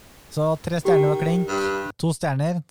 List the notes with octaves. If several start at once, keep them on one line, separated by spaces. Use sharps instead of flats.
D#3 G4
G2